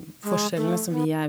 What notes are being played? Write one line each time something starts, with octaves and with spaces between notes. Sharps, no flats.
G#3
A3
B3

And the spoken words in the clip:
som vi er.